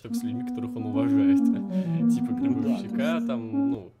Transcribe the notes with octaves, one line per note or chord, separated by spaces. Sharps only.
A#3
B3
B3
B3
C#4
C#4
C#4
A#3
G3
F#3
E3
A#3
B3
B3
C#4
B3
A#3
G3
A#3
C#4